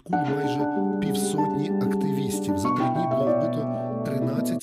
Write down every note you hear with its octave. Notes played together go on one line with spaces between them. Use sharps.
D4 F#5
C#3
D4
D4
G3
G3
C#3
G3
D4 A5
C#3
G3
C#3
C#3
C#3
D4
D4
B2 C#6
E4 G5
E4 G5
B2 E5
C#5
E4 D5
B2
B2
B2
A3
B2
E4
B2